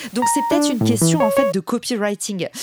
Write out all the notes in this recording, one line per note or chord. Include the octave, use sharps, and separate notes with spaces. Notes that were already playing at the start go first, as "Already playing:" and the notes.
A#5
D4
A2
E3
C#5
C#5